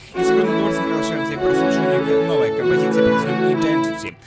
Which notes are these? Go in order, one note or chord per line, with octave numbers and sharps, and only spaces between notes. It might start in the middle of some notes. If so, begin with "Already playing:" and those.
E3 A3 C#4 F#4
E4
E3 A3 C#4 F#4
A4
E3 A3 C#4 F#4
B4
F#4
E4